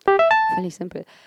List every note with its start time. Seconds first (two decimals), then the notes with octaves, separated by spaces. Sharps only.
0.08 G4
0.19 E5
0.31 A5